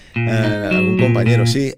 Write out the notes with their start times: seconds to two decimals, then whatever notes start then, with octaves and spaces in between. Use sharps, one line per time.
0.16 A#2
0.44 D#4
0.71 F#3
0.99 A#2
1.26 A#2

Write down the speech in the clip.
algún compañero, sí.